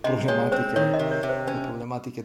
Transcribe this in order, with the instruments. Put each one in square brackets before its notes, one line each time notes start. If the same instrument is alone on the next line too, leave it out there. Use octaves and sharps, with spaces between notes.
[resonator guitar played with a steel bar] C3 [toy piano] D#5
[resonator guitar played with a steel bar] G#3 [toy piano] C#5
[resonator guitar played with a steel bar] C4 [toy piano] C5
[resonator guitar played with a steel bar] D#3 [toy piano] C#5
[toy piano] D#5
[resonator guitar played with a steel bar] C3
[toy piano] C#5
[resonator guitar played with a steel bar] C3
[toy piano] C5
[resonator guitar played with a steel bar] C#4 [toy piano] C5